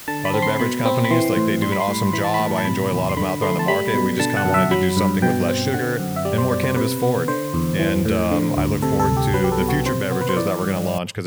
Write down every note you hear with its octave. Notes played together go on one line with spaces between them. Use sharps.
D3 A5
B5
C4
C6
B2 B5
C4
B5
E3 C6
A2
G3 C6
B5
C6
A2
E3 B5
A5
B5
A2
A5
C3 B5
E2
C6
D3 B5
A3 C6
A5
G3 B5
B2
D3 A5
F#5
F#2
E5
F#3 B5
G2
B2 G5
C4
D3 F#5
F#2
E5
G3 D5
C5
B2 D5
C5
C3 B4
B3
D3 C5
E2
E3
A2
D3
D2
C3 A4
A4
C2
G4
F#3 B4
G4
A4
B2
F#4
C3 C5
B3
B4
C5
E3 D5
G2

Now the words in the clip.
other beverage companies. Like they do an awesome job. I enjoy a lot of them out there on the market. We just kind of wanted to do something with less sugar and more cannabis forward. And um, I look forward to the future beverages that we're going to launch because